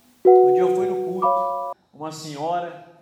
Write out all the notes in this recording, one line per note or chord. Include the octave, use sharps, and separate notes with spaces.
F#4 B4 F#5
C#5 F5 B5 D6